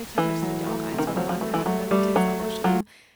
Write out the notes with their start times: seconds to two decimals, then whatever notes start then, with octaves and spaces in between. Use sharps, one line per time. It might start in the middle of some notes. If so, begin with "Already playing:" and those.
0.17 E3 A3
0.42 F#3
0.66 A3
0.92 C3
0.98 D#3
1.07 E3
1.16 F3 F#3
1.29 F3
1.41 E3 A3
1.54 E3
1.66 F#3 A3
1.91 G3 A3
2.15 F#3 A3
2.40 A3
2.64 F#3 F4